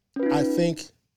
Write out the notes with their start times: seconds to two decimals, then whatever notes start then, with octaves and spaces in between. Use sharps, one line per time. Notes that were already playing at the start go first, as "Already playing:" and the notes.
0.16 C#4
0.20 B4
0.23 F4
0.26 D#4